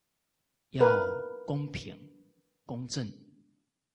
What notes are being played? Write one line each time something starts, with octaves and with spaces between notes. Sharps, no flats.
A#4 B4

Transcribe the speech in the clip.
要公平、公正，